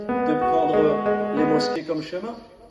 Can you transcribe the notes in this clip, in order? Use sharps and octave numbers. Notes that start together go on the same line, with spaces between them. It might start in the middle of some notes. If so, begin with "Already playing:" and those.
Already playing: G#3
B3
F#4
G#3
G#3
B3